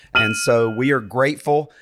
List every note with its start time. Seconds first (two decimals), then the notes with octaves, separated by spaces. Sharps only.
0.15 F6 D#7 F#7